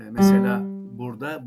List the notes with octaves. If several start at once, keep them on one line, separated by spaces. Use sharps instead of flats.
G3